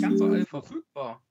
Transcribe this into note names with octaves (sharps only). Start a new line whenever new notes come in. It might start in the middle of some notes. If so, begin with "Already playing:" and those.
Already playing: F#3 A3 D4
G4